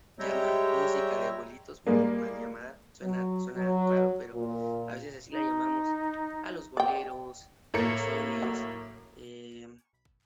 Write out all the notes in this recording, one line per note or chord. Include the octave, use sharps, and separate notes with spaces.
G3 G#3 C#5 E5 G5 A#5
G3 G#3 A#3
F#3
F#3
A#2
D#4
D5 G5
A2 A#3 C#7
F#3